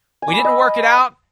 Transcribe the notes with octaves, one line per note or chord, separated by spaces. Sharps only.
G#5
D6
B5
E6
D#5